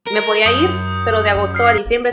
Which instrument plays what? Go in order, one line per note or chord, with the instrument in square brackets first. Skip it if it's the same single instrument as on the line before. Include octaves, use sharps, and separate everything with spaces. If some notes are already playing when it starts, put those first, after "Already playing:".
[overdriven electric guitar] A#4
[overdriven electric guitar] F#2 [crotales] D#6 G6 C#7
[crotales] F6 C7 C#7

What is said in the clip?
me podía ir, pero de agosto a diciembre